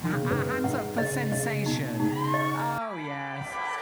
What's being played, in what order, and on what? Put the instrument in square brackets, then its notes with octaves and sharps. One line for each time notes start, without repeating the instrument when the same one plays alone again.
[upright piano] D#3
C#3
B2
[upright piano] G#2 [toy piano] B4
[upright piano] G#2 [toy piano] F#5
[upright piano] C#3 [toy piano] D#5
[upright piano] C#3 [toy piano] D#5
[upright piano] B2 [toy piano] D#4
[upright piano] C#3 [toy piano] D#4
[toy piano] D#5